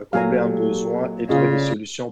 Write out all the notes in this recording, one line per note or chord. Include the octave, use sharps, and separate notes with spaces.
A#2 F#3 G4 A4 F5 G#5 A#5
A2 C#3 C#4 F4 G#4 D5 D#5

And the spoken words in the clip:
combler un besoin et trouver des solutions